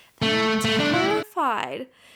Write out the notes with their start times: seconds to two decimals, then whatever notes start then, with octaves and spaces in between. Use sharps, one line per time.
0.22 A3
0.65 A3
0.80 D4
0.94 E4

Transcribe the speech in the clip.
they are terrified